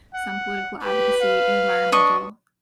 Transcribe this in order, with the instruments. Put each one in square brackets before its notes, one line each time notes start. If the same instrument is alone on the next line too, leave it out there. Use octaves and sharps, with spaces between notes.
[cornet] F#5
[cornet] G4 [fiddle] B4
[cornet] F5
[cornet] D4 [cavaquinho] D#5 C#6